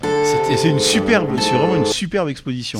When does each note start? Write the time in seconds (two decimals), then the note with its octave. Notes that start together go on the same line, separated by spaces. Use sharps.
0.03 D3 A4
0.36 C3
0.70 G#2
0.85 G#2
0.92 G2
1.14 G#2
1.27 A2
1.38 G#2 A4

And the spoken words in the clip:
C'est une superbe, c'est vraiment une superbe exposition.